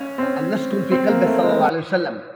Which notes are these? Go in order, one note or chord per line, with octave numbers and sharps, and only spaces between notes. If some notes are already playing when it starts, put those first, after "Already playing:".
Already playing: C#4
C4
C#4
C4
A#3
A3
G#3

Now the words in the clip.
ingin naskun fi qalbi sallallahu alaihi wasallam